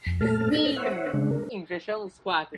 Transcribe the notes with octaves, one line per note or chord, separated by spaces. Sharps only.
F2
A#2 A3 A4 A5 F6
D#4 A4
C5 C#5 E5 F#5
C#3 G#3 D4
A#4